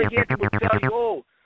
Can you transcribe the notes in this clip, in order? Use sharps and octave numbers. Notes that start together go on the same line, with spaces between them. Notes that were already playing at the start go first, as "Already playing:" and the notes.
G#2
G#2
C3
G#2
G#2
G2
G#2
C3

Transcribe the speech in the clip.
to Mm. hear people tell you, oh,